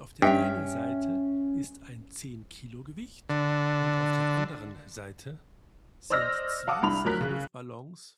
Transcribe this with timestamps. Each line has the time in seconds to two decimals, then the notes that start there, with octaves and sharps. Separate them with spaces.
0.22 G2 C#4 E5 G5
3.30 D3
6.10 C5 D5 D#5 E6 F6 A#6
6.67 F5 F#5 A5 D6 D#6
6.83 C2 D4 B5 F7
7.04 D2 F3 F#3 A#4 F#6 B6
7.21 C#3